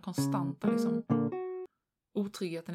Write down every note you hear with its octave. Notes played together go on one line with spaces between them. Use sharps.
C#3
G#3 A#3
A#2 D3 A#3
F#4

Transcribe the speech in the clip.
konstanta liksom, otryggheten